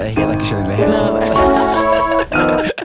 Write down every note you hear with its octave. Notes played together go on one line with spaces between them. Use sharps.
G#1 D#3 D#7
A2 G#3 D4
C#4 F#4 C#6
E4 C#5
D#3 F3 B3 D#4 E6 F6 D#7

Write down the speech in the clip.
Det er, det er ikke sjøen i det hele tatt.